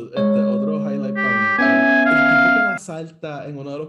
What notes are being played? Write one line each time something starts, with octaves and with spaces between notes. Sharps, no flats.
G#3 C#5
G4
B3 C#4 E5 G#5
F5